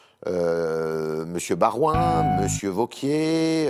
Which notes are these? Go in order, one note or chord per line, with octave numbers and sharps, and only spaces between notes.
G#1 F#5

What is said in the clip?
euh, Monsieur Barouin, Monsieur Vauquier.